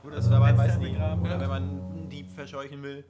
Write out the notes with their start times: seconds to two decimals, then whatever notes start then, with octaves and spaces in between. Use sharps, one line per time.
0.13 F#2 A#2
0.71 F2 G#2
1.29 F#2